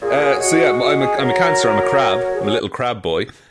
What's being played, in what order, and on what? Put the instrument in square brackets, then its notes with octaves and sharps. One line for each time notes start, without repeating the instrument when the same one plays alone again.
[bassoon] A#2 [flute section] G#4
[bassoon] A#2
[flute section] G#4
[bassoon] F#3
[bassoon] G#3 [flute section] F#4
[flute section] F#4
G#4
[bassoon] F#3 [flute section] A#4
[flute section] G#4 C#5
G#4 C#5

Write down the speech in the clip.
Uh, so yeah, I'm a I'm a Cancer. I'm a crab. I'm a little crab boy.